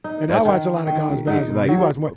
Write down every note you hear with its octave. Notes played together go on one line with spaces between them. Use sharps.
D#4
D#3
D#3
D#4
F#3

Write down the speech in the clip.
And That's I what- watch a lot of college basketball. like- he watched more.